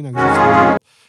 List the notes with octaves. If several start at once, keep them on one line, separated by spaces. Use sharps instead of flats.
F2 D#3 G#3 C#4 F#4
F4 G#4
F4 G#4